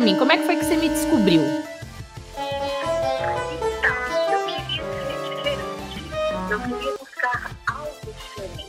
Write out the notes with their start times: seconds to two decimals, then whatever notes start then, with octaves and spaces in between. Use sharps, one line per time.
0.01 D4 D#4
2.37 C#4
2.60 C#4
2.82 E4
3.02 C4
3.18 A#2
3.36 B4
3.62 A4
3.86 B3
4.09 E4
4.27 G4
4.46 F4
4.78 D3 F3 G3 C#5 D#5
6.12 D#5
6.32 F#3
6.57 B3
6.71 G#4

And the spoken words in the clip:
mim? Como é que foi que você me descobriu? Então, eu queria ser diferente. Eu queria buscar